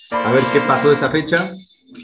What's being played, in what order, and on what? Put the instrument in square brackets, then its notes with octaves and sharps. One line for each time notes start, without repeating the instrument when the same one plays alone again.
[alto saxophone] A#3 [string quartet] E4 A4 C5 [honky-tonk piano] D5 B5